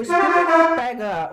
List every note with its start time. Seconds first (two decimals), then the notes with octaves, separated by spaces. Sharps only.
0.09 F4
0.18 G4
0.28 F4
0.47 E4